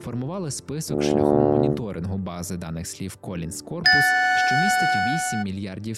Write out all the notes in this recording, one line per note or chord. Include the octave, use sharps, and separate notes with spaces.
D2
F#5 A6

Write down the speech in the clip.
формували список шляхом моніторингу бази даних слів Collins Corpus, що містить 8 мільярдів